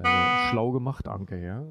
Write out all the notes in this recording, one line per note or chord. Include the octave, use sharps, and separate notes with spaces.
B3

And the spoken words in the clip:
Also schlau gemacht, Anke, ja.